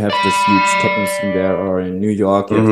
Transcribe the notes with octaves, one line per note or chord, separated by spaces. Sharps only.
D5 B5